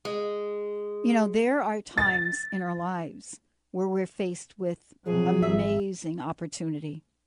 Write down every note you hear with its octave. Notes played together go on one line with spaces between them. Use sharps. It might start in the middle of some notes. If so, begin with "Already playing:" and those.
G#3
A6
C3 F3 F#3 G#4
G#1 E5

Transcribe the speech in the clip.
You know, there are times in our lives where we're faced with amazing opportunity